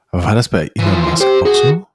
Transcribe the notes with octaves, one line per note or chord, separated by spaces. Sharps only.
E3 F3
C6
G4 C5
F#4 G#4